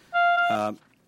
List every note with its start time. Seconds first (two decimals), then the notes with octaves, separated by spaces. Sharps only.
0.14 F5
0.37 F5